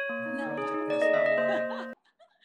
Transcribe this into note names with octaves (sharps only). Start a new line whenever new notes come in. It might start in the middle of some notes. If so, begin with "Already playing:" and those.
Already playing: C#5
A#3
D#4
D#4
G#4
D#4
A#3 D5
G#4 D#5
E5
A#3 D#5
A#3 C5
A#3
A#3